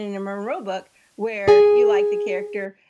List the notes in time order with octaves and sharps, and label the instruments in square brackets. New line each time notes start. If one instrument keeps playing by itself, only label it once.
[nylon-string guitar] G#4 G#5